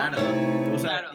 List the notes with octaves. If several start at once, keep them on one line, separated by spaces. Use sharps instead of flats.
C3 A3 D#4 E4 B4 C#5